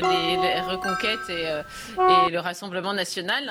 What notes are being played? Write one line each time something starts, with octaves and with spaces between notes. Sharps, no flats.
F#4 F#5 C#6
E6 G6
F#4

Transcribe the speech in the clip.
les, reconquêtes et, euh, et le Rassemblement national.